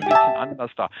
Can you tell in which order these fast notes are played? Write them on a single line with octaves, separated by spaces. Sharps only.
G#5 G4 E5 A5